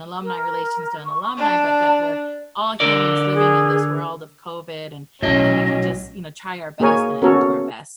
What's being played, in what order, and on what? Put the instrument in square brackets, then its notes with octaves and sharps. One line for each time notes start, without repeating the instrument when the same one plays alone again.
[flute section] A#4
C#6
[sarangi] D4 [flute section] A5
[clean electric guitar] D3 A#4 D5
[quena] G#4
[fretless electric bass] B1 A2 [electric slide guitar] F#3 D#5 [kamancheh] C#4
[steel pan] A#3 G#4 A#4 C#5 G#5
B3 C#4 F#4 A4 A#4 C#5